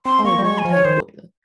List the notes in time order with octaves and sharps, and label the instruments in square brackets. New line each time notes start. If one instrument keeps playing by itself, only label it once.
[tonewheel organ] C4 [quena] C6
[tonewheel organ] A#3 [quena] C#6
[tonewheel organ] G3
[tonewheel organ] G#3 [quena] C#6
[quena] G#5
[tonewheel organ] F3
[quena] C#5
[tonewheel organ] D#3 [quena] C5